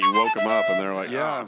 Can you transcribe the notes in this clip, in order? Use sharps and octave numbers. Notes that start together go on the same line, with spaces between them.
C#6
C6
A5
E5
E5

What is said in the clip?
you woke him up, and they're like, Yeah.